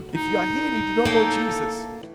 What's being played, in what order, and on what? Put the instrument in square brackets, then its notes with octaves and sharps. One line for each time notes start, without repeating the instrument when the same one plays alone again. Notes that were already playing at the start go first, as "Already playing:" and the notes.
[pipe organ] D#4
[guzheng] A#3 G5 [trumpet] A4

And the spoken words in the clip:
If you are here and you do not know Jesus,